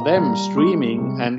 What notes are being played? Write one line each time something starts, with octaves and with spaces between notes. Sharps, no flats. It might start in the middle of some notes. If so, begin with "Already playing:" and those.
Already playing: A#2 A#5
G3
G#3 C#6
C3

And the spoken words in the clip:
them, streaming and